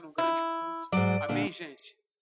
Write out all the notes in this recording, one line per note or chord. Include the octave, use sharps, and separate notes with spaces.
E4
G#2 F#3 D5
A#2 D3